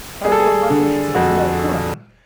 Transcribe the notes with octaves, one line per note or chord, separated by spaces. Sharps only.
G3 G#4
A4
G#4
D3
F2 F#4